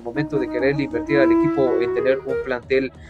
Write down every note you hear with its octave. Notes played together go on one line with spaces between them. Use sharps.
D#4
D#4
D#4
C#4
C#4
D#4
D#4
E4
F#4
G#4
A#4